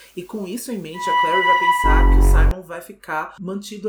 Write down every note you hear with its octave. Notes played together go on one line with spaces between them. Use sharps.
B5
F#1